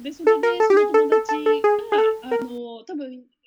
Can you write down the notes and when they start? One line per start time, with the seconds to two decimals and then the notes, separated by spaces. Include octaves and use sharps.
0.27 A4
0.43 A#4
0.60 A4
0.70 G4
0.77 G#4
0.94 A4
1.12 A4
1.29 A4
1.46 A4
1.64 G#4
1.92 G#4
1.98 A4
2.31 A#4